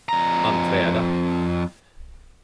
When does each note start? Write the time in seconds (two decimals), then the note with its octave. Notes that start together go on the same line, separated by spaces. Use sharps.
0.09 F2 A#5